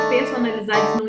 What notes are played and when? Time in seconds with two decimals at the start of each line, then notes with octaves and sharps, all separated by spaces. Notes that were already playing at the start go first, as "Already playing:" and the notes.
Already playing: D#3 A3 D4 A4
0.73 D3 A3 D#4 G4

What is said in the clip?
e personalizar eles no